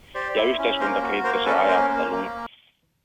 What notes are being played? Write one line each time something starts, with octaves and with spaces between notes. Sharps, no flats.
G4 C5 D5
E4
C#4
A#3 A#4 C5
F#4
A#3 A#4 C5
C#4 A4 B4
A#3 A#4 C5
A#3
A#3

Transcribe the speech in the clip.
ja yhteiskuntakriittiseen ajatteluun.